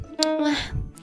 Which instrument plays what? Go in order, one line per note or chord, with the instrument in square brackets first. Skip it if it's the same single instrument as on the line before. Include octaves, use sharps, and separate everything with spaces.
[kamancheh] D#4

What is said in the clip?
哇，